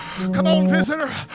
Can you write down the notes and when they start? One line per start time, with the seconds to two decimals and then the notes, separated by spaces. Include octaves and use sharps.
0.17 F#3